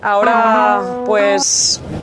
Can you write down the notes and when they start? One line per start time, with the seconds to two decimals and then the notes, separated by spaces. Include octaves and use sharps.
0.22 B3
0.33 A3
0.44 A3
0.54 B3
1.19 C#4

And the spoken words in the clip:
Ahora pues